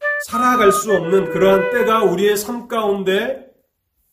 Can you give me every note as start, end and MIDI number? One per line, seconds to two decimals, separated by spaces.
0.02 0.22 74
0.32 0.80 87
0.88 0.97 74
1.02 2.13 71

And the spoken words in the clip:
살아갈 수 없는 그러한 때가 우리의 삶 가운데